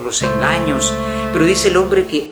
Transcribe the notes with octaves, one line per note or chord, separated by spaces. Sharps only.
C#2 A3 C5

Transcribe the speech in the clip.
los engaños, pero dice el hombre que